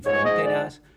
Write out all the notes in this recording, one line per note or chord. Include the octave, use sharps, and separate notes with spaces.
G#2 F3 G#3 C#5
D#5
D5